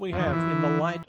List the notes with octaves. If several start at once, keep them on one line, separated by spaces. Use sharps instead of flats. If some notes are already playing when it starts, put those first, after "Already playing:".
F2
D#3
F2
E3